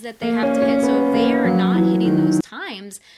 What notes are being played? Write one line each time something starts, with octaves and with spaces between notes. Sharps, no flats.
A#3
C#4
C#4
B3
A#3
F#3
E3
D#3